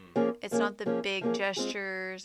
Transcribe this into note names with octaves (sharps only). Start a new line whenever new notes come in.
F3 A#3 C#4 G#4
F3 A#3 C#4 G#4
F3 A#3 C#4 G#4
F3 A#3 C#4 G#4
G#3 C4 F4 G#4